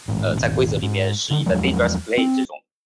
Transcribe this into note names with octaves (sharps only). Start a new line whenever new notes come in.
A1 G#2
D#1 G#1 D#2
G#2
D3 D#3
E2 F3 F#3 G#3
C4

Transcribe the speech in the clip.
呃在规则里面示意的 dangerous play 这种